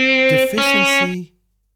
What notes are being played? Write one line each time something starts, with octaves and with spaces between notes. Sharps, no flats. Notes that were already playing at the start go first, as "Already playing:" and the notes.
Already playing: C4
C#4